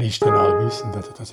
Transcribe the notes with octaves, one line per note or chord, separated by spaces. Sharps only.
G#4